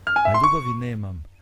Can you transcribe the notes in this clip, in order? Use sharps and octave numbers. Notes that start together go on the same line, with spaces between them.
F6
G#5
E5
C6
C#6